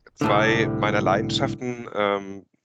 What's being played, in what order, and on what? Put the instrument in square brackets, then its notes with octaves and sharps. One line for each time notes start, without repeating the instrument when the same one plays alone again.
[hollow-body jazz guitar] C2 A2 D3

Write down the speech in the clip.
zwei meiner Leidenschaften, ähm,